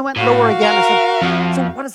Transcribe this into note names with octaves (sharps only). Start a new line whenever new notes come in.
A2 F#4 F5
A#4
F2 F3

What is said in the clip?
went lower again. I said, so what does